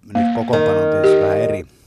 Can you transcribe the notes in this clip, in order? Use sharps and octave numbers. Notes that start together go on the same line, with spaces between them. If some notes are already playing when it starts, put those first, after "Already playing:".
A#3
D#3
G4